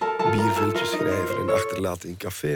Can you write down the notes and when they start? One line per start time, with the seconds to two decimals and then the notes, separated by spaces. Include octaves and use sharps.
0.01 A4 A#4 A5
0.19 A4 A5
0.26 F4
0.38 A#4 A#5
0.50 F4
0.56 A4 A5
0.74 F4 A#4 F5
0.92 D#4 D#5
1.00 A#4
1.12 C5
1.23 F4
1.30 C5
1.48 A4 C#5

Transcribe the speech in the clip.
bierviltje schrijven en achterlaten in een café.